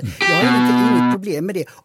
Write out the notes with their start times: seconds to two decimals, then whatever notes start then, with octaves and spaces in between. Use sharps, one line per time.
0.22 G4
0.41 B2